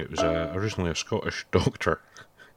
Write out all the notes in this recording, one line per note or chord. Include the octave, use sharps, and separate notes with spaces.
D4 E5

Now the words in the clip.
It was uh, originally a Scottish doctor